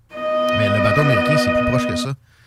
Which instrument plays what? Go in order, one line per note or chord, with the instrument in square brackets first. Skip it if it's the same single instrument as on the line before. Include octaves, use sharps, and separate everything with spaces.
[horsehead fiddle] B3 D#5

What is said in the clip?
Mais le bateau américain, c'est plus proche que ça.